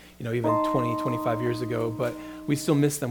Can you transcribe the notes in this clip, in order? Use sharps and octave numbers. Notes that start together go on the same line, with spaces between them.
D#4 D#5 A5 C6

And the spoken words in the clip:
you know, even 20, 25 years ago. But we still miss them.